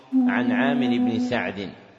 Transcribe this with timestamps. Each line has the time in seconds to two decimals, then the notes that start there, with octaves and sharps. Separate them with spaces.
0.12 C4
0.21 B3